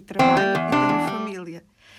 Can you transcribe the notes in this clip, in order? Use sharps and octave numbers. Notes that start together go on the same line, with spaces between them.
E2 C4
G3
E2
C3 D4
E2
G3